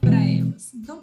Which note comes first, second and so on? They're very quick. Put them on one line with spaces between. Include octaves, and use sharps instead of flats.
B2 E3 G#3 C4